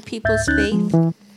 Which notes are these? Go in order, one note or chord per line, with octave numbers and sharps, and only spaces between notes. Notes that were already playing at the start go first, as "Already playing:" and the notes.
C#2 G#2 E5 G6 A6
D2 C#4 D#4 F#6 G6 A6
F3 G#3
E3